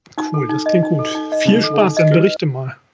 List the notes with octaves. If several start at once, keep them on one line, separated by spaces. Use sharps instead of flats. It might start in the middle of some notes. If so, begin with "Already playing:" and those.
D#4
A4
D#4
D#5
D#4
A4
D#4
D#5
D#4
A4
D#4
D#5
B4